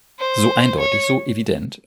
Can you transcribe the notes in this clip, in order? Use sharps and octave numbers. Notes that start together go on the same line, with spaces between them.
C5
C#5